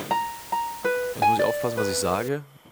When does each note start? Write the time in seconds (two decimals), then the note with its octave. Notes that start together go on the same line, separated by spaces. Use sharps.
0.11 A#5
0.52 A#5
0.85 B4
1.22 G#5
1.39 D5
1.77 B4